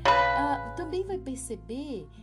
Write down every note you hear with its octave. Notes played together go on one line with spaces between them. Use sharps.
C#3 B4